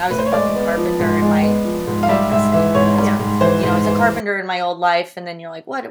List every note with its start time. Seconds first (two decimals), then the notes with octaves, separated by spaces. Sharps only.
0.10 A2 B4
0.18 C5
0.26 C#5
0.33 G#3 D5
0.55 B3
0.77 F3
1.00 G#2
1.22 G#3
1.43 B3
1.65 F3
1.87 G#2
2.03 F5
2.09 G3 E5
2.32 G#2 E5
2.52 E3 E5
2.75 G#2 C#5
2.98 G3
3.19 G#2
3.41 E3 C5
3.63 G#2
3.85 E3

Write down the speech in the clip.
I was a fucking carpenter in my. Can I cuss? Yeah, I can Yeah, cuss. yeah. You know, I was a carpenter in my old life, and then you're like, what?